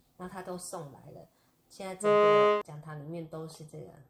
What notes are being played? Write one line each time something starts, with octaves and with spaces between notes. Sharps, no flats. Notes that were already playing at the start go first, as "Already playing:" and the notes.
G#3